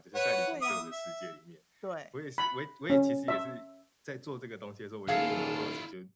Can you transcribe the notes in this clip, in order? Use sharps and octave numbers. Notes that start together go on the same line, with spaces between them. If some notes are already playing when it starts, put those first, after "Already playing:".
B4 C#5 F#5
E5 D#6
E5
B5
C#4
E5
D#1 E4 F4 G#4 A4 F5